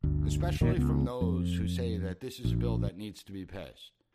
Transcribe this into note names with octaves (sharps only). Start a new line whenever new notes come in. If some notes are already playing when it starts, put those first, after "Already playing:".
G1 D2
B1 F2 A#2 D#3
C#2 B3
F2
A#1